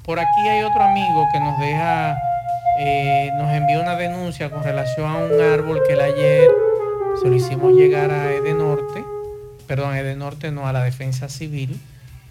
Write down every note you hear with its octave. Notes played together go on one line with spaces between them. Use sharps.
G#5
G#5
G#5
G5
G#5
G#5
A5
A5
G#5
F#5
F5
F5
D#5
D5
A4
A4
A#4
C5
C#5
C5
B4
G#4
A4
G#4
G4
F#4
F4
F#4
G4
G#4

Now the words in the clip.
Por aquí hay otro amigo que nos deja, eh, nos envió una denuncia con relación a un árbol que él ayer se lo hicimos llegar a Edenorte, perdón, a Edenorte no, a la Defensa Civil.